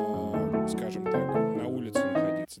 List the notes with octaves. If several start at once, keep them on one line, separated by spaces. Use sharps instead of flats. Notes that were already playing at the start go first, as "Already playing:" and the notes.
Already playing: G#3 A3 G#4
F#2
D#2 A3 A4
F#3 A3 A4
F#3
F#3
A4
F#1 C4 C5
G#4
E3 A3 A4
G#2
G#2
C4 C#4 C#5
E3 D#4 D#5